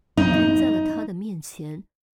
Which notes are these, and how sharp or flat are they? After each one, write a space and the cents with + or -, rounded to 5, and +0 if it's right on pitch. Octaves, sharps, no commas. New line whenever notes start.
D#4 +15